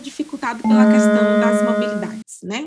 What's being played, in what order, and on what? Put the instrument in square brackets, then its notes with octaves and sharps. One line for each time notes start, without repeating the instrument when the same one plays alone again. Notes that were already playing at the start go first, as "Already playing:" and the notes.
[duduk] G#3 [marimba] A3